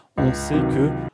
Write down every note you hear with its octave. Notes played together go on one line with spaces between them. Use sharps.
C#2
C3 D#3 F#3